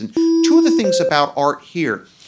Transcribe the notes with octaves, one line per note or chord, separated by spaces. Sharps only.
E4
C5